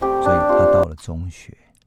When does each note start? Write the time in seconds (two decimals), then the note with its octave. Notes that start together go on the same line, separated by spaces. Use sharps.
0.01 C3 A3 G4
0.25 D4
0.49 C3 A3 F4